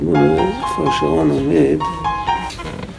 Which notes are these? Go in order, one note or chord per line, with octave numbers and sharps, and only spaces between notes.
F5 G#5
G5 A#5
G#5 C6
G#5 C6
A#5 C#6
G#5 C6
G5 A#5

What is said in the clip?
בואו נראה איפה השעון עומד.